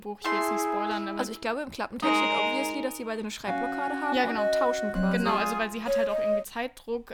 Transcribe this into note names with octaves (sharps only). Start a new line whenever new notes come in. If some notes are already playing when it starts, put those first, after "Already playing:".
A3 E4 G#4 C6
G#3 D#4 A#4
C#4 F#4 F5 F#5 G#5
D#5
F#3 C4 F4 F#6
F4 G#4 D5 D#6
C#5
D#5